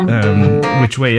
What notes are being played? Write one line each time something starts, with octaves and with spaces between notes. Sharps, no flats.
D3
F3 A#3